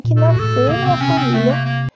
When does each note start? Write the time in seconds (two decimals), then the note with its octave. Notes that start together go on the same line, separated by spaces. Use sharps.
0.04 A#2
0.16 A4
0.28 F#4
0.37 A2 A4
0.69 C3 A#3
0.85 C4
0.90 C3
1.01 C#4
1.12 C3
1.18 C4
1.33 A3
1.50 A#3
1.65 A#3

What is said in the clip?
que nascer numa família